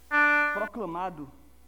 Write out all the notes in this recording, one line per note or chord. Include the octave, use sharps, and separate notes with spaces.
D4